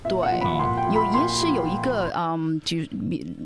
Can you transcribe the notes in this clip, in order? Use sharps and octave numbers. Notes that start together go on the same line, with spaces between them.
A#2 E5
F#5
F3
B5
A#2 C6
G5
F3
B5
A#2 C6
F3
A#2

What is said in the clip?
对，哦，有也是有一个嗯，就